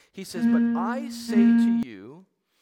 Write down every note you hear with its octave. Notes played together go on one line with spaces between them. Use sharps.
A#3
A#3